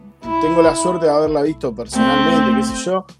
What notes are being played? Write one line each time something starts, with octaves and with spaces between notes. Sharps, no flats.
E4
A3 C4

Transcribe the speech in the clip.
tengo la suerte de haberla visto personalmente, qué sé yo.